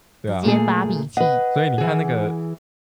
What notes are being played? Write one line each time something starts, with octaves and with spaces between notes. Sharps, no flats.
A#2 A3 G#4
B4 D#5 F#5
E3 G#4